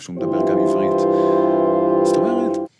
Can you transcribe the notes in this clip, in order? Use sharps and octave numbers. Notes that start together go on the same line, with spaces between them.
G2 E3 E4 F4 G4 C5